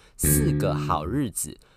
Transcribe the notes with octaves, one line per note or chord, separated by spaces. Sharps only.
D2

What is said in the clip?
《四个好日子》